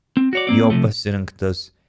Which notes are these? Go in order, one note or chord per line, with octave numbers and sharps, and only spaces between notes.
C4
F#4 C#5 D5
A#3 C4 D5
C3 E3 F3 A3